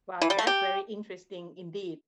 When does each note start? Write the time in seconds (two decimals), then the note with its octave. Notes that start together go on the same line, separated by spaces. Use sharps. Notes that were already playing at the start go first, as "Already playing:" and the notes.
0.22 E3
0.30 G3
0.39 A3
0.47 G4